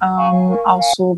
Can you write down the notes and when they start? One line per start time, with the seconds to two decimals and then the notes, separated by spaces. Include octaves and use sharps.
0.16 F5 G#5 C#6
0.47 A#4
0.77 F5 G#5